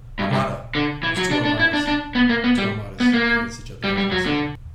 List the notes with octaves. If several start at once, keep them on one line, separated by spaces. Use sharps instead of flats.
G2
G2
D3
E3
F#3
D4
D4
E4
D4
D4
B3
A#3
B3
G3
B3
A#3
G3
G3
F#3
D3